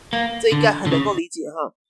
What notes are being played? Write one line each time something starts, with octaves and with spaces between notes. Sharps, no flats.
A#3
D3
D3
C#3